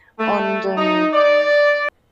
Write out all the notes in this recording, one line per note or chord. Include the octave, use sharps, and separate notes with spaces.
A3
D#4
D5